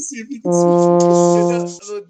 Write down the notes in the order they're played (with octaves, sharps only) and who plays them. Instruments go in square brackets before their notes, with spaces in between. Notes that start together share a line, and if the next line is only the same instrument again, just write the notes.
[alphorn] F3